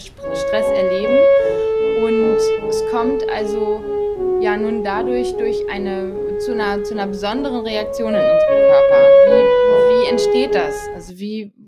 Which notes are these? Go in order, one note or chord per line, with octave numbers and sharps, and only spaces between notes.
D#2 C#3 E3 C#5
B2 G#3 C#4
F#2 C#3 G#3 B3 C#5
F#2 C#3 E3 A4
A2 E3 A3 C#4
G#2 D#3 G#3 C#4
F#2 D#3 G#3 A4
C#3 F#3 B3
C#3 G#3 C#4 G#4
D#2 C#3 G#3 C#4 G#4
C#3 F#3 B3 F#4
G#2 F#3 A3 G#4
C#3 E3 G#3 C#4 F#4
B2 A3 C#4 G#4
E2 C#3 G#3 B3 F#4
G#2 D#3 A3 C#4 G#4
G#2 F#3 C#4
A2 F#3 B3
B2 G#3 B3 A4
A2 G#3 B3 C#5
F#2 D#3 F#3 B3 D#5
A2 G#3 C#4 C#5
C#3 E3 G#3 B3 C#5
D#2 D#3 A3 C#4 B4
G#2 D#3 F#3 A3
G#2 E3 A3 G#4
E2 B2 F#3 C#4 G#4